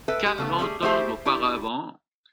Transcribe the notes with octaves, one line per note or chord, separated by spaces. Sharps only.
A4 B4 E5 G5
G4
C#3 A3 B3
G3 A3 C#4 D#4 G4 G#4
A3 E4 G4 G#4 C5 E5
D4 E4 G4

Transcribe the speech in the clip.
quarante ans auparavant,